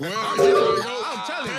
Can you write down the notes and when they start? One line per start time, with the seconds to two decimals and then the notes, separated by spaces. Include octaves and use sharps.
0.16 C#6
0.38 G4 G#4 A#4 C5 C#5 F5
0.55 F#4 A4 D5 D6